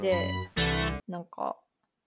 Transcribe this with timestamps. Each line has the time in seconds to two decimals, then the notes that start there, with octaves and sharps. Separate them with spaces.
0.12 F#2 B5
0.57 C2 D3 E3 A3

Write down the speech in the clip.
でなんか